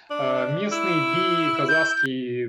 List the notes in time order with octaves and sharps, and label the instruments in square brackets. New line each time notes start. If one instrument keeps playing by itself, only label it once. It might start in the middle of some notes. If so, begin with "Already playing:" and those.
[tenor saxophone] D4
E4
[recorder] G6